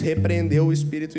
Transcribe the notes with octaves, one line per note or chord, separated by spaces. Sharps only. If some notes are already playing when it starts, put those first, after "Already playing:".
G2
D3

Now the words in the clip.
repreendeu o espírito